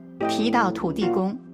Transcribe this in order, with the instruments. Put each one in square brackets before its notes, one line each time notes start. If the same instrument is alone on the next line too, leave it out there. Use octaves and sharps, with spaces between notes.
[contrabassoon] A2 [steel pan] G4 D#5 G5
[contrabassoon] C#2
[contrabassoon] A#2 [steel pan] F4 F#4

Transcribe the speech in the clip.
提到土地公，